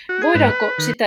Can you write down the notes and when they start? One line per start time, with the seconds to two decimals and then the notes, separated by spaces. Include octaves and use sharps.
0.09 F#4
0.22 G#4
0.35 G#2 B4
0.78 D#3